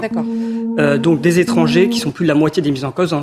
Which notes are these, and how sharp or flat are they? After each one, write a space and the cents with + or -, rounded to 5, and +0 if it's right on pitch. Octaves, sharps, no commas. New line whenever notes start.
A#3 -35
A#3 +15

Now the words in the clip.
D'accord. Euh, donc des étrangers qui sont plus de la moitié des mises en cause, hein,